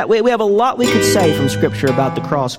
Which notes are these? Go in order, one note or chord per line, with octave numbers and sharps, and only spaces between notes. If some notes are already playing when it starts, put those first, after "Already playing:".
A1 D#2 G#2 D#4 G4 B4
B4 G5
C#3 E3 C4